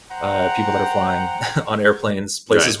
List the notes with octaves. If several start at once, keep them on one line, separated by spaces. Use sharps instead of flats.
C5 F#5 G5 A#5